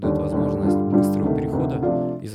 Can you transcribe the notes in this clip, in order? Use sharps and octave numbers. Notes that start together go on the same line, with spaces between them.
D#2 D3 G3
D#2 D3 G3
G2 D3 G3 D4 F4
G2 D3 G3 D4 F4
D2 C3 D#3 A3
D2 C3 D#3 A3
C3 F3 A3 D4 F4